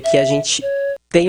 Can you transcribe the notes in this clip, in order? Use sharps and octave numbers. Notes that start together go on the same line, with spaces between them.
E5
C#5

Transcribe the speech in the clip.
que a gente tem